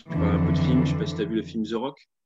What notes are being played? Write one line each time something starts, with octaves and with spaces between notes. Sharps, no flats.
F2 D3 E3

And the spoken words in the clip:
Tu parles un peu de film, je ne sais pas si tu as vu le film The Rock